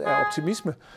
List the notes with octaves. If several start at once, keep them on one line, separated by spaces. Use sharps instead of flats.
G#4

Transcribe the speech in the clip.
af optimisme,